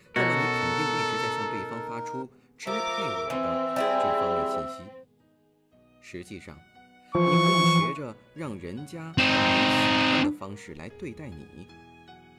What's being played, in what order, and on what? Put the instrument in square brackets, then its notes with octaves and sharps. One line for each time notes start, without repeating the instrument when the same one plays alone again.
[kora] B2 C#4 [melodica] D#4 A#4 [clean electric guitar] F#4 [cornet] A4
[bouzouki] F3 [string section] A#4 D6 [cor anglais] E5
[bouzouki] E3 [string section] C4 [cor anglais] E5
[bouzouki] G3 E4 G#4
[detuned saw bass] E3 [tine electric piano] F3 [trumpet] C#6
[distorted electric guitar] C4 D#4